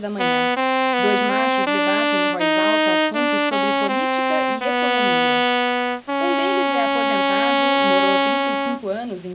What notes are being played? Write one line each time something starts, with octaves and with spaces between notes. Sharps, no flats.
B3
C4
B3
C4
D4
D#4
D4
C#4
C4
B3
C#4